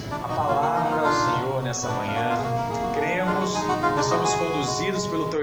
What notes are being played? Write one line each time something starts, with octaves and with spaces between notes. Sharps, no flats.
D4 D5
F#4
D#4 D#5
A#3 F4 F5
F#4 F#5
D#4 D#5
F#5
F4 F5
D4 F4 F5
F#4
F#4
B4
D4 D5
D#5
F5
A#3 F#4 F#5
F4 F5
G#4
A#3 F#4
A#4
A#3 G#4
F#4
D4 G#4
F#5
G#3 F4 F5
F#4 F#5
D#4 G#4 G#5
F#4 F#5
G#3 F4 F5
D4 D5
D#4 F#4 D#5
G#4 G#5
F#4
G#3
G#3